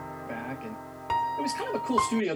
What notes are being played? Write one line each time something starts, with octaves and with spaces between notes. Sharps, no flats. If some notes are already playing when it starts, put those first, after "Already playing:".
Already playing: F2 C3 D#3
A#5
C6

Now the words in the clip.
back, and it was kind of a cool studio.